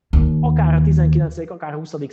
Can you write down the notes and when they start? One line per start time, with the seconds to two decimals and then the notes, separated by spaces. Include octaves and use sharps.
0.13 D#2